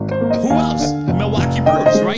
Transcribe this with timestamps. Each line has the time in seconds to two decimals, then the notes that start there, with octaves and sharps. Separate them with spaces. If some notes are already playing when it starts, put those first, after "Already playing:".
Already playing: G#1
0.11 C5
0.21 A#3
0.30 C5 D#5
0.50 D#2 F5 G#5
0.79 D3
1.08 F1
1.37 F1
1.66 D3 D#5 G5
1.86 C5 D#5
1.95 G#3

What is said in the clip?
who else? Milwaukee Brewers, right?